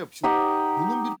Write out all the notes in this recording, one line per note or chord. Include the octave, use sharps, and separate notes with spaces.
D#4 G4 D#5 F#5